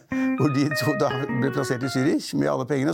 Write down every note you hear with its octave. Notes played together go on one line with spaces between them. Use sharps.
C4
D#6
D#5
G#4
A#3
F#4
F5